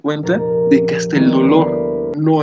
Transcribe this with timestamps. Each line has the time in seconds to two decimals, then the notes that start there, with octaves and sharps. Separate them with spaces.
0.23 F1 A#2 A#4 A6
1.15 D#3 G3 A#3 B3 C#4 E4
1.45 D2 A#3 A#4 D5 B5 C7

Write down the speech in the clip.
cuenta de que hasta el dolor no